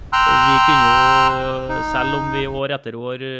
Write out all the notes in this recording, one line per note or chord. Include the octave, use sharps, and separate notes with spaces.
G5 A#5 C6 E6 F#6
D#4